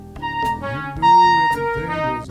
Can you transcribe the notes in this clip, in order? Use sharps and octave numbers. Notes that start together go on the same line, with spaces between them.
A#5
C#4
A#5
A#4
D#4